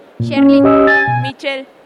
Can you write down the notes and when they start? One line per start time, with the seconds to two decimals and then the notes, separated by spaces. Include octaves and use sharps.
0.20 A#2
0.36 C#4
0.64 G4 D#5 E6
0.87 G#5 A6
1.07 B2